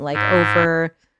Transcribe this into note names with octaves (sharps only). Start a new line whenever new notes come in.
G#2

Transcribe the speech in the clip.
Like over